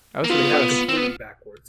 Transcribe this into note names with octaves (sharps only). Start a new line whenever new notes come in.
A#3
B3 F4
C4
B3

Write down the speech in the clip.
I was really you close. completely backwards.